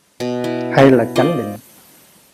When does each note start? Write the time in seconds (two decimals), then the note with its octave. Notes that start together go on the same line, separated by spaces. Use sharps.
0.20 B2
0.44 E4
1.16 F4 C5 D5 D#5